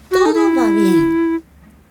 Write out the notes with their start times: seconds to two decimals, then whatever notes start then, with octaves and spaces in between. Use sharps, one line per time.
0.11 F#4
0.26 D#4
0.34 E4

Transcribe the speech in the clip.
todo va bien.